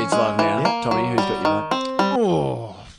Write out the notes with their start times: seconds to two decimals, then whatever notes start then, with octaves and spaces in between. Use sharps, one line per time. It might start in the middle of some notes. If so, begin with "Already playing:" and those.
Already playing: C#4
0.12 G#3
0.39 E3
0.65 A#3
0.91 F#3
1.18 G3
1.45 D#3
1.71 C4
1.99 G3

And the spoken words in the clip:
It's live now. Yeah. Tommy, who's got your vote? Oh,